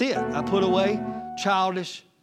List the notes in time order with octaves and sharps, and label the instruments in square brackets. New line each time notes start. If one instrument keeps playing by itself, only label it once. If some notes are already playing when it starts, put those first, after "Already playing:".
[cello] D#2 F#4 [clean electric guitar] B2 [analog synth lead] A3 [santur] F#5